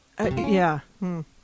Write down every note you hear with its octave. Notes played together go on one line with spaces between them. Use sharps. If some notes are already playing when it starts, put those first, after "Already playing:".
F#3
C3
F4
C#4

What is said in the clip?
Uh, yeah, hmm,